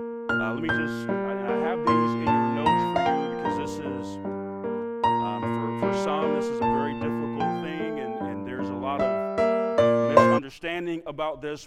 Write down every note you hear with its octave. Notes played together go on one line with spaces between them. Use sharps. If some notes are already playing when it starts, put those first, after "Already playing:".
Already playing: A#3
A#2 F6
A#2 G6
G3
A#3
A#2 C6
A#2 A5
F3 A#5
F5
A#3 G5
G2 A#5
G2
G3
A#3
A#2 A#5
A#2
G3
A#3
A#2 A5
A#2
F3 G5
A3
G2
G2
G3 E5
A#3 E5
A#2 D5
A#2 C5